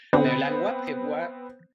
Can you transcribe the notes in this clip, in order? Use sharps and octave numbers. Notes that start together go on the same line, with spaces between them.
D3 B3 C4